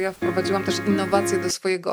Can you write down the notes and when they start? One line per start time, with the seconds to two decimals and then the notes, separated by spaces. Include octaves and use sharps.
0.22 G#2 F3 G#3 C#4 F4
0.44 F4
0.67 F4
0.90 D#4
1.14 G#2 F3 G#3 C#4 F4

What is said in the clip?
ja wprowadziłam też innowacje do swojego